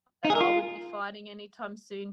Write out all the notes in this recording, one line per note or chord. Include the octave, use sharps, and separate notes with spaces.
D#4
G#4
A#4
F4